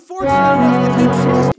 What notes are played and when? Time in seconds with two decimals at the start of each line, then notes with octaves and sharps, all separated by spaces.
0.22 F#2 C#3 C#4
0.57 B3
0.93 B3